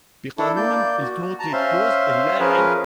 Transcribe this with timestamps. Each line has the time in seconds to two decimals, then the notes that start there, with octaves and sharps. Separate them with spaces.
0.38 D4 E4 A4
0.57 A#3 D5 G6
1.01 F#4
1.39 A5 A#5
1.53 C#4 C5 E5 F5 C6
2.40 F3 C#4 G#4 A#4 B4